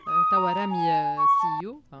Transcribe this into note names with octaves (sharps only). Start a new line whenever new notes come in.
D#6
A#5
G#5
C#6
A5